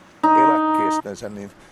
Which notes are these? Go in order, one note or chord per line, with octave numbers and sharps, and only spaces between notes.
D#4